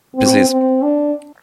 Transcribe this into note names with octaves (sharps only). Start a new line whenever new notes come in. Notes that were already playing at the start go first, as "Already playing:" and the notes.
C4
C4
D4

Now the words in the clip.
precis.